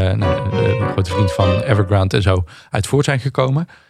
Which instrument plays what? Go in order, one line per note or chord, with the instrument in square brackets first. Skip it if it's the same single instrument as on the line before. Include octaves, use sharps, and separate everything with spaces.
[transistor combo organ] C#3 F#3 B3 D4 [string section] B4 C#5
[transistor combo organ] F#2 [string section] A#4 C5
[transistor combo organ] C#3 F#3 B3 D4
[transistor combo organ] D3 [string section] B4 C#5
[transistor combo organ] G3 C4 D#4 [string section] C5 D5
[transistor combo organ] D3